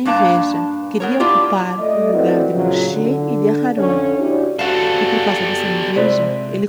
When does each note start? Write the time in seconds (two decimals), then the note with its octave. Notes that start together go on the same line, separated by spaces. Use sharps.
0.05 G2 A#3 D4 F5 A5 A#5
1.00 B3 A#4 C#5
1.20 A#3 D4 E4 F4 G4 D5
1.79 A3 D5 D#5
2.14 C4 E4 F#4 A4 B4 D5
2.54 A#2 C#3 F#3 A#3 F4 F#4
2.91 D3
3.77 F2 D3 C#4 C#5
4.18 C#4 D4 E4 F#4 G4 D5
4.59 G3 F#4 A4 F5
5.96 C3 G#3 F4 C5 D5 E5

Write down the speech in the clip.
inveja, queria ocupar o lugar de Moshe e de Aharon. E por causa dessa inveja, ele